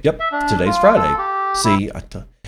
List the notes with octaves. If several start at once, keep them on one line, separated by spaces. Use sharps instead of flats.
E5
D4
F4
A4
G4
E4